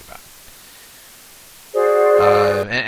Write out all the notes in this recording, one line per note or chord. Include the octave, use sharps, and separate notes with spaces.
F#4 G#4 C5 D5